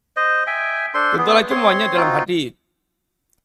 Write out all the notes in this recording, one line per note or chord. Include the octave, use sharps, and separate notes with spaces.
C5 D#5
E5 G5 G#5
D4 A4 C5 C6
B3 G#4
C4 C#5 C6
C4 D#4 F4 F#4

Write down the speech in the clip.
Contoh lagi semuanya dalam hadis